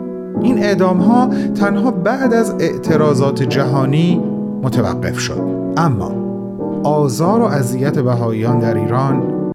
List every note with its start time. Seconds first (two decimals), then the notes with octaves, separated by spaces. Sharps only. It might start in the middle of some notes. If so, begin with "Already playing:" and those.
Already playing: F#3 B3 E4
0.35 A#2 F3 G#3
0.97 C3 F3 G#3 C#4
1.59 E3 G3 A#3
2.22 F#3 B3 E4
2.85 B2 F#3 A3
3.47 D3 F#3 A#3 D#4
4.10 E3 G#3 B3
4.72 B2 F#3 B3 E4
5.35 F#3 A#3 C#4 E4
5.97 A#2 G3 A#3
6.59 D#3 G3 A#3 D4
7.21 B2 G3 A#3
7.83 A2 F#3 B3
8.46 D3 F3 A3 D4
9.09 D#3 F#3 B3 D4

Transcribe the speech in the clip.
این اعدام ها تنها بعد از اعتراضات جهانی متوقف شد اما آزار و اذیت بهاییان در ایران